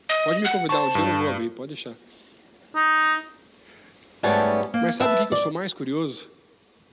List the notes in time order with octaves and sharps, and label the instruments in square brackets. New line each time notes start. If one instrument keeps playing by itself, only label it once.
[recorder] D#5
F#5
[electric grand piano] C5 C#6 [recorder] A5
[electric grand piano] G2
[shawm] D#4
[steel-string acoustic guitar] G#2 G3 A3 B3 C#4 A5
A#3
B4 E5 A5
D5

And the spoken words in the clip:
Pode me convidar um dia, eu não vou abrir, pode deixar. Mas sabe o que eu sou mais curioso?